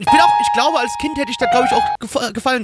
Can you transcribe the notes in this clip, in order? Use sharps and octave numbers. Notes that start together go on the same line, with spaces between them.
G#5 A#5
F5
F#5
G5
G#5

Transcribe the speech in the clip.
Ich bin auch, ich glaube, als Kind hätte ich da, glaube ich, auch Gef- Gefallen